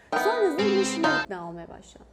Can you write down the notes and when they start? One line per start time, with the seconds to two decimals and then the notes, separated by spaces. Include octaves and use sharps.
0.12 B3 D#4 A#4 E5 G5
0.59 C3 G#3 C4 C#4
1.04 D3 D#4 F4 A4 A#4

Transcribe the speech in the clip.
Sonra zihni şuna ikna olmaya başlıyor.